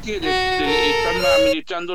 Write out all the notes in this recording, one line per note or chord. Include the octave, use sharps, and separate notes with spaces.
F#4
A4 A#4
C#5 F6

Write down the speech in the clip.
quieres? Están administrando